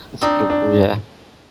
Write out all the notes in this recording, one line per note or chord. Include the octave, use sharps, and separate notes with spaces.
C4 D4 D#4
D4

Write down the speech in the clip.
spróbuję,